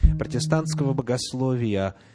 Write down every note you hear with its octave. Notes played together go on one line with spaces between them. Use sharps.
D#3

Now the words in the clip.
протестантского богословия